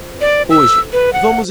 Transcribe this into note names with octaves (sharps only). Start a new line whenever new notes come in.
D5
E6
B4
F#5